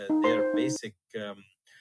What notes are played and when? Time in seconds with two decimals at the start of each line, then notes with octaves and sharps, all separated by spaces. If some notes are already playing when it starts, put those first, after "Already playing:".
0.10 D#4
0.24 C5 C6
0.39 C5
0.54 D#4